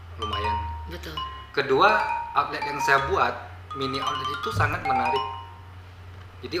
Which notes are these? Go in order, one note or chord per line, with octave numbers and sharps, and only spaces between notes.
D6
C6
A#5
C6
A#5
A5
A#5
A5
A#5
D#6
D#6
D#6
D#6
C6
D6
C6
D6
F6
D#6
G5
A5
A#5
C6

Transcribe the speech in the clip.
lumayan. Betul. kedua outlet yang saya buat mini outlet itu sangat menarik. Jadi